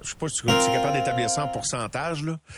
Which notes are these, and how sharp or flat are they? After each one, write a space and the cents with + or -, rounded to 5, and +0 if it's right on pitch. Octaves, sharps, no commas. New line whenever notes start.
C4 +0 F4 +0 A#4 +0